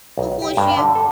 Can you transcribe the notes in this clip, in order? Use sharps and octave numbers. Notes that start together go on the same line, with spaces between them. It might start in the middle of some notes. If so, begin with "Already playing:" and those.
B1
G4
G2
D3
A4